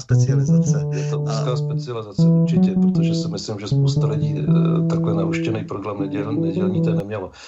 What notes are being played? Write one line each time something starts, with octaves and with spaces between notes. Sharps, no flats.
B2
C#3
E3
D3
E3
F#3
F#3
E3
C#3
D3
D3
E3
D3
D3
E3
F#3
E3